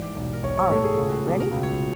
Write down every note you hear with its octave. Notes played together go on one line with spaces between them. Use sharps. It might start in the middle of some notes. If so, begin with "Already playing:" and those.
Already playing: G#2 E3 D5
B1
B1 C#5
C#5
A2 A4
G#4
C#2
B2
C#2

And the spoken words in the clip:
All right, ready?